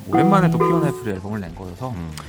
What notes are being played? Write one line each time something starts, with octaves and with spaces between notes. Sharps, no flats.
E3 F#5 D#6
F#4 A4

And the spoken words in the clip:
오랜만에 또 피어나이프의 앨범을 낸 거여서 음.